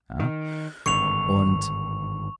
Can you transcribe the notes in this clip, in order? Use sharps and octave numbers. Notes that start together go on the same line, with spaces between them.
D#3
G#1 G2 D3 C#6 F7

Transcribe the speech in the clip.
Ja? Und